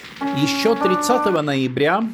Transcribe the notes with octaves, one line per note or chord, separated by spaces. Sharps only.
C#4
D4
D4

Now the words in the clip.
еще 30 ноября